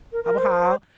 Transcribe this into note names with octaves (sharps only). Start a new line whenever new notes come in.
A#4
A#4
C5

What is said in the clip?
好不好？